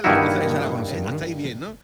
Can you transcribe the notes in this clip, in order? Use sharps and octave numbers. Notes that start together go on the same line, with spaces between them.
G2 D#3 A#3 D#4 E4 F#4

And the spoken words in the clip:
la conocemos. Esa la conocemos. Eh, ahí bien, ¿no?